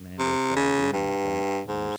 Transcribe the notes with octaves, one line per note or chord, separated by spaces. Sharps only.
C3
C#3
G2
G#2